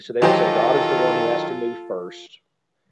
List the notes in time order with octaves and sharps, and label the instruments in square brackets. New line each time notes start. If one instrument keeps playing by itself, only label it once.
[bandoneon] D#3 [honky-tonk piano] E3 F#3 G4 [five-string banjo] G#3 C5 [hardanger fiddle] F4 A4